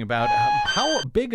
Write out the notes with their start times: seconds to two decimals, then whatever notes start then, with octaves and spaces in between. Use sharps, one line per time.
0.20 G#5
0.67 G6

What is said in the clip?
about how big